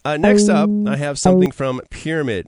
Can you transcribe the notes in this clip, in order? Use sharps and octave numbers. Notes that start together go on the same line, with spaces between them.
G#3
F#3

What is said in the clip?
Uh, next up, I have something from Pyramid.